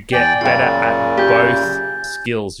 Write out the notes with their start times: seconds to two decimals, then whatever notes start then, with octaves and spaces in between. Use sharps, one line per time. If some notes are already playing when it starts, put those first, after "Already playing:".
0.13 E2 D5 G5 G#5 F#7
0.41 F#2 A#2 C#3 F4 G5 A6
1.17 G4 G#5 G6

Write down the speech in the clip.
get better at both skills,